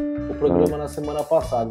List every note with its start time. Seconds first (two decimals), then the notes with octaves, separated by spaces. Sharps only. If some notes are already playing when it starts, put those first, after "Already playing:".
Already playing: D4
0.46 F2